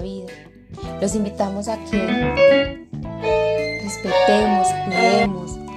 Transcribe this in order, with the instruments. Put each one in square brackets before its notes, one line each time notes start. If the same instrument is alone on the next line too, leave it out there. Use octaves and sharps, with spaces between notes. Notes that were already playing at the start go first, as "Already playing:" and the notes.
[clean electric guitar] A3
B3
D2
C#5
C#4
[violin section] A4 D#5
C7
C#5 D5 F#5 A#5
F#4
A#3 F#4 F5 C7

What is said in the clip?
vida? Los invitamos a que respetemos, cuidemos,